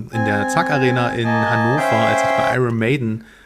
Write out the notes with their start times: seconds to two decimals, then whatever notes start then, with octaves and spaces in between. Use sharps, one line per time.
0.13 C4 G#5
1.24 A#3 D#5 G#5 A5
1.77 C#4 C5 E5 F5 G5 G6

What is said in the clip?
in der Zack Arena in Hannover, als ich bei Iron Maiden